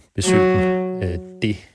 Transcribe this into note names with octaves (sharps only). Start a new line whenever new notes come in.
F#3